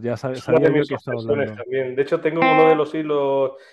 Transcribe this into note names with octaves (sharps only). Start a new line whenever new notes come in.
C4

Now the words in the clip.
Ya sabes, sabía que estaba hablando. También. De hecho, tengo uno de los hilos